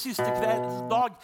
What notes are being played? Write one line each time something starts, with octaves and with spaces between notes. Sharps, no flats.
B2